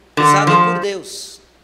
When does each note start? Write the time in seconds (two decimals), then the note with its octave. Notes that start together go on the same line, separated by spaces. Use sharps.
0.17 D3
0.47 F3